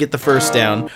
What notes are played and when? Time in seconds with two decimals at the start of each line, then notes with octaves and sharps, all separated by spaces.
0.22 C3
0.29 A#3
0.36 D#3
0.43 G3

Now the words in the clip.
get the first down.